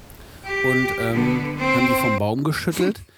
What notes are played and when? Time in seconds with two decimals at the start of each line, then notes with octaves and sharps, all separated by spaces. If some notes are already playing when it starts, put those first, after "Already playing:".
0.44 G4
1.13 D3 B3
1.57 C4